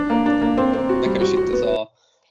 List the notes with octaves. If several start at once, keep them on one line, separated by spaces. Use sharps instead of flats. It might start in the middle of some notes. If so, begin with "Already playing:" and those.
Already playing: D4
A#3
D4
A#3
C4
C4
F#4
G3
F#4
F#4
B3